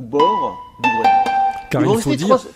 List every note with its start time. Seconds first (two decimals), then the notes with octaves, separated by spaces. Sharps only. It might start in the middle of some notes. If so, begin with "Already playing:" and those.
0.19 B5
0.84 A5
1.04 G5
1.26 G5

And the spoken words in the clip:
bord du Groenland. Car il faut, dire,